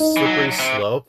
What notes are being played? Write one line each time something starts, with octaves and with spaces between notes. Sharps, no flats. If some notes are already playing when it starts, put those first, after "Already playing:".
Already playing: D#4
E3
F#3
C3